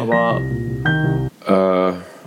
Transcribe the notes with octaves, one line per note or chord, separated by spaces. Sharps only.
F3 A#6
C2
A#2
C2
D#3 G6
C2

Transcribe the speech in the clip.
Aber. Äh,